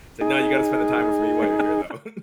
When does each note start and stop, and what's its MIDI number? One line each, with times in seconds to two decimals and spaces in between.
0.21 1.81 63
0.21 1.81 68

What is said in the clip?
It's like, no, you got to spend the time with me while you're here, though.